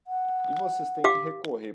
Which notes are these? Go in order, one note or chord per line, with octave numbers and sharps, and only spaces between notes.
F#5
G4 F5 D6